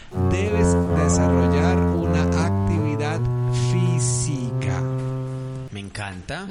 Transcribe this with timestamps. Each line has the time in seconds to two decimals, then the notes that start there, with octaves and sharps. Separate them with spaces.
0.13 F#2
0.52 F2
0.90 F2
2.03 F2
2.41 G2
2.79 A2
3.16 B2
4.30 C3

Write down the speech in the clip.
debes desarrollar una actividad física. Me encanta.